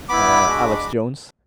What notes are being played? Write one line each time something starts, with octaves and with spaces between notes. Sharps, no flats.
B3 E4 B5 D6
G#3 D4 F#4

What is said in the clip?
eh, Alex Jones?